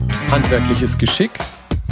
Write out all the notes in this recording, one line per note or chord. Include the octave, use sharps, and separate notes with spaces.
G#2
D3
C3
B2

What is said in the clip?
Handwerkliches Geschick,